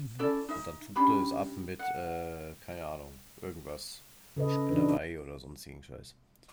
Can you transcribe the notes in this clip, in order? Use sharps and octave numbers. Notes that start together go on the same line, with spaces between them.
C#4 E4 A4 D5
D#4 E5
C#4 D4 G4 B5
F#5
C#3 A4 B4 D#5
B2 E3 D4 D#4 B4